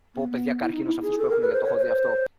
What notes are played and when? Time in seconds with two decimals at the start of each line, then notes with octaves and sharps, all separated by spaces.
0.15 B3
0.31 B3
0.61 E4
0.72 D#4
0.84 E4
1.02 G#4
1.18 A4
1.30 A#4
1.42 B4
1.53 C5
1.64 C#5
1.77 C#5
1.81 C5